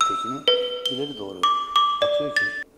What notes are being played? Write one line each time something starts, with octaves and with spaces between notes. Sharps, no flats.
E6
B4
G7
D6
D6
D5
A6